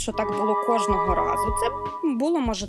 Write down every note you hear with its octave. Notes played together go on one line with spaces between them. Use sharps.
G#4 D#5 B5 D6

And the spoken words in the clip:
що так було кожного разу. Це було, може,